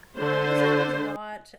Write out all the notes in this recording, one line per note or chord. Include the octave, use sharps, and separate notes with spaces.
D3 C5